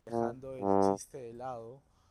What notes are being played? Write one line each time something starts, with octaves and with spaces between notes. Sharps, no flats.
A#2
G2